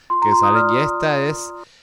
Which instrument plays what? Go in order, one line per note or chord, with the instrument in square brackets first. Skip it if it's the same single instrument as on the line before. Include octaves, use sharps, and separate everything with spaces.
[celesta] F4 C6
A#5
F4
C6
F4 D#6
D5 F6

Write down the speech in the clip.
que salen. Y esta es